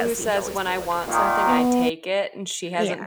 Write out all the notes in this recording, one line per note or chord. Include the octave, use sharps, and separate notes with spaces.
A#2 D#3
B3